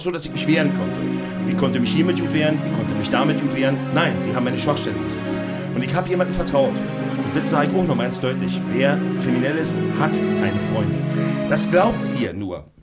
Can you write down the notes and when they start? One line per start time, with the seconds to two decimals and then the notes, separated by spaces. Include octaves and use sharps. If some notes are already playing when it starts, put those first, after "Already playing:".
0.21 C3 F#3 D#4
1.25 A2 F#3
1.76 C#4
2.28 C#3 E3 G#3 D#4
2.80 C4
3.31 C#3 F#3 C4
4.35 A2 F#3 D#4
4.87 C#4
5.38 C#3 F#3
5.90 C#4
6.41 C3 D#3 G#3 C4
6.93 C#4
7.44 C3 F#3
8.48 C3 D#3 F#3 D#4
9.00 E4
9.51 A2 E3 G#3 F#4
10.04 E5
10.55 C#3 E3 G#3
11.06 D#5
11.58 C3 D#3 G#3 C#5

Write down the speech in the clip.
so, dass ich mich wehren konnte. Ich konnte mich hiermit gut wehren, ich konnte mich damit gut wehren. Nein, sie haben meine Schwachstelle gesucht. Und ich habe jemandem vertraut. Und das sage ich auch noch mal ganz deutlich. Wer kriminell ist, hat keine Freunde. Das glaubt ihr nur,